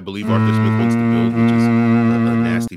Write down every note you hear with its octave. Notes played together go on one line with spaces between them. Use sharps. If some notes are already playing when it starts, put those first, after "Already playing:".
A2
A#2
A#2